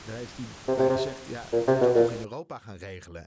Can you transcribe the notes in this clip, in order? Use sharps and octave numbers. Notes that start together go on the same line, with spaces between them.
C3
C3
C3
A#2
C3
B2
A#2